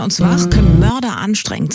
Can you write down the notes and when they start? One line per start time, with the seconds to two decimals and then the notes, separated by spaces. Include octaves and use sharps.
0.21 F3
0.52 B1 A#2 D3